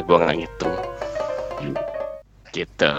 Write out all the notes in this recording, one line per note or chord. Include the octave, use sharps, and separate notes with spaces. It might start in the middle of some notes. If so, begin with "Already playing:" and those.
Already playing: G4
A#4 C5
F#4 B4 C#5
F#4
F4
E4 D5
D4 D#5
C5 D5
D#4
F4
E4
D#4 D5 E5
D4
C#5 D#5
D4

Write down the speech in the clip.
Gue nggak ngitung. Gitu.